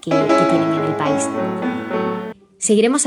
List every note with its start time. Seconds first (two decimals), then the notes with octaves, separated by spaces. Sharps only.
0.11 C#4 E4
0.20 G#3
0.29 C#4 E4
0.49 A2
0.77 G#3
1.05 A2 C#4
1.34 F#3 A3
1.62 A2 B3
1.91 F#3 A3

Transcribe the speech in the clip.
que, que tienen en el país. Seguiremos